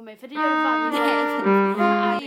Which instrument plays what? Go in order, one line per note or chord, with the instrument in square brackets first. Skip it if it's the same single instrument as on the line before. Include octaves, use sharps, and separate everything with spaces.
[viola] D#4
D4 A#4
G3
G#3 F4